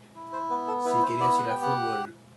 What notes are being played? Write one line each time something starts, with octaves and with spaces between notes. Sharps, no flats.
E4
C5
B3 B4
A4
E4 B4
C5
B3 D5
F#5
G5
G4
F#5